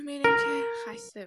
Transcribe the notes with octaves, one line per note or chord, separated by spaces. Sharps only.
A#4